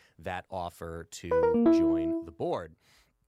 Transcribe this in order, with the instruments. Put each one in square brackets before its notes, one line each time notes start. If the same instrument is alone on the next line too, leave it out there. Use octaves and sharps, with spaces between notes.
[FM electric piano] B4
A#4
A#3
E4